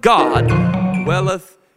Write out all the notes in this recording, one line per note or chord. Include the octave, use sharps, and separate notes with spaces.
D#4 F4 A4 A#4 D#5
E2 A#2 D3
F3 C6 C#6 F#6 C7 D#7
F#3
D7
C#3